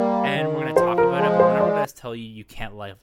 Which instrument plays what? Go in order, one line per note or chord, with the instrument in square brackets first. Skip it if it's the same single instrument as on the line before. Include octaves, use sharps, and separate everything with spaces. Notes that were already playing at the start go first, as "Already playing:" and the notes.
Already playing: [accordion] G3 A#3
D#3
[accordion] F3 [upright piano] C5
[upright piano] A#4
[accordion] G#3
[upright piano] C5
D5